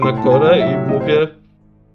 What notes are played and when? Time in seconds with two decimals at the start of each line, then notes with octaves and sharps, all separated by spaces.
0.02 A2 C6
0.18 A5
0.24 A2
0.31 G#5
0.45 F#3 F#5
0.60 E5
0.67 C3
0.74 C#5
0.89 A2 D#5
1.00 C5